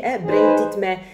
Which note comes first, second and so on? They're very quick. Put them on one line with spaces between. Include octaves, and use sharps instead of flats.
G#4 D#4 C5 B4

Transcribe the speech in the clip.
Hè. Brengt dit mij